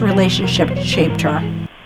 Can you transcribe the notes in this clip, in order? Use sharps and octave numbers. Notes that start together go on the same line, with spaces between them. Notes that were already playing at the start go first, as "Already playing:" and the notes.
Already playing: E2 B2 F#3
G4
E2 B2 F#3 A#4
B4
C5
C#5
C5
G#2 E3 A#4
A4
G#4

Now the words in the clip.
relationship shaped her?